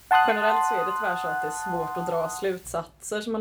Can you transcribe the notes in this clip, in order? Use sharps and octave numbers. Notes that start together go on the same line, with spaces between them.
F#5 A5 C6 D#6 F#6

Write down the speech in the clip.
generellt så är det tyvärr så att det är svårt att dra slutsatser som man